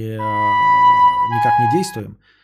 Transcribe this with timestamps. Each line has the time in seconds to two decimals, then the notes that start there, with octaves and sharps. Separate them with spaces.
0.20 B5
1.31 G#5